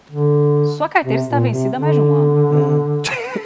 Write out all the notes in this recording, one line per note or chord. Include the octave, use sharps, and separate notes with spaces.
D3
C3
A#2
C3
D3